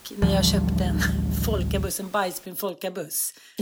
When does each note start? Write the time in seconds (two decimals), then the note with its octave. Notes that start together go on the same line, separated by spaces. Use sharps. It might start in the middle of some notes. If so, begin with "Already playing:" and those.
0.22 A1 D2 F3 G3